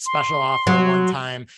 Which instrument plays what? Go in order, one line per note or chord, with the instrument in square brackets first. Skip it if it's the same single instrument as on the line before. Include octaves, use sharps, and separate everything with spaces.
[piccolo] C6
[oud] F#3